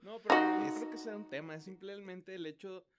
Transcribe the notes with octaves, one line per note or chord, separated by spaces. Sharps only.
D#4 F#4